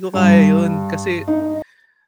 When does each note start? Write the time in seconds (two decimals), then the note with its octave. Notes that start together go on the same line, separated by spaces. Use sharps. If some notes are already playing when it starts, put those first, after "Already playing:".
0.14 G2
1.28 D#4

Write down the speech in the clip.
ko kaya yun. Kasi,